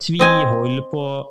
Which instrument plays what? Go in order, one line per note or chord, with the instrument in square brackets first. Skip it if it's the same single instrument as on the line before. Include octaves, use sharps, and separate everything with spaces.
[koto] C4 D#5 G#5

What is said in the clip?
tviholde på